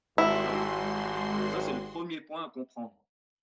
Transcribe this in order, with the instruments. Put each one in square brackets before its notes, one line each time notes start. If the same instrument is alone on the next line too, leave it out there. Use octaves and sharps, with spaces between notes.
[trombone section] G#1 G4 [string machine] G#3 F#4 C6 [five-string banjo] E4